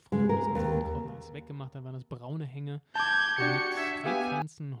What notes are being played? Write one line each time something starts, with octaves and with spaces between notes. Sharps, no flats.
G#3
A#4
D#2
A5 D6 G6 G#6
D4 F#4 G4 C#7
E5 G#6
B3 G4 F5 G#5